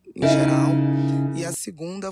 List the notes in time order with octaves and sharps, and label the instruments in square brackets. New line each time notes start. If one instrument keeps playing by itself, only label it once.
[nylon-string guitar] C#3 D#4 E4 A#4